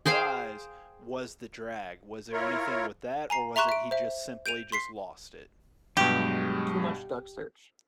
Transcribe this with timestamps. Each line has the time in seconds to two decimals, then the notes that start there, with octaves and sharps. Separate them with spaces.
0.06 G#4 C5 F5 G5
2.33 E4 F4 A#4 C#5
3.30 G#5 A#5 C7
3.56 E5 A#5 C6 C#6 F#6 E7
3.69 E5 D7
3.91 C5 E5
4.46 G6 D7 D#7 F7
4.72 C6 B6 C7
5.97 G2 B2 F#3 G#3 G4 C#6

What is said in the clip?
prize was the drag. Was there anything with that or was it he just simply just lost it? Too much duck search.